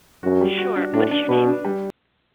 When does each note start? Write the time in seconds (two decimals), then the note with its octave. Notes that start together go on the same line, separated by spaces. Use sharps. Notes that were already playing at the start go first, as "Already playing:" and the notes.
0.23 F#2 F#4
0.41 G3
0.58 F#4
0.76 D4
0.94 A2 D4
1.11 D4
1.29 B2 B4
1.46 D4
1.65 G3